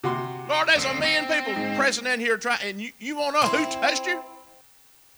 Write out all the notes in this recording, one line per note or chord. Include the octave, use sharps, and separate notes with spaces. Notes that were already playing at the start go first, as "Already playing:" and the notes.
C3 F#4 C6
D2 C4
C4
G#2
C4 E4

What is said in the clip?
Lord, there's a million people pressing in here trying, and you, you want to know who touched you?